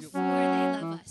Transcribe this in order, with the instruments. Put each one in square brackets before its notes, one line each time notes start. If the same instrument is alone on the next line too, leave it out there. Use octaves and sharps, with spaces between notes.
[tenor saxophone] F#3 [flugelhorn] C#4
[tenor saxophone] E3